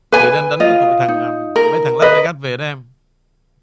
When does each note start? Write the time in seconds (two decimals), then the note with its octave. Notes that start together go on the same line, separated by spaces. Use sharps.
0.12 B4 G#5
0.60 F4 D#5
1.08 D#4
1.56 A#4
2.02 B4 D#5